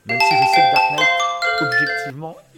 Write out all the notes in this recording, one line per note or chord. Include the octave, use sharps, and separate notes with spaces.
G4 F5
A5
G5
A5
C5 F5 G5
A5
C5 F5 C6
D6
A4 C5 F5 F6
F6
A6
A4 C5 F5 G6